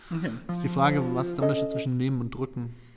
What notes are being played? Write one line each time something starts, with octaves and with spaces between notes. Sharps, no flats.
F3
C#4 A4 D#5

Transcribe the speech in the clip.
Okay. Ist die Frage, was ist der Unterschied zwischen nehmen und drücken?